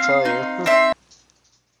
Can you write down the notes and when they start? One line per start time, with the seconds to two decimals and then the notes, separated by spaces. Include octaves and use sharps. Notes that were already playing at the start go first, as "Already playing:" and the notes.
Already playing: C4 F5
0.25 D#4
0.66 C4 E5